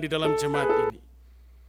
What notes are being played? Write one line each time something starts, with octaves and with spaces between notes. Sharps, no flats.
A4
B4
G#4
A4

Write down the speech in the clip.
di dalam jemaat ini.